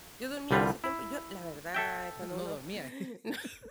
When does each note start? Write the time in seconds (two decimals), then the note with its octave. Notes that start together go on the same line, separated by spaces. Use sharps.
0.51 C2 D3 G3 F4 B4
0.84 E4
1.74 A4 E5 G5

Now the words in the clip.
Yo dormía en ese tiempo. Yo, la verdad, es cuando no uno- dormía.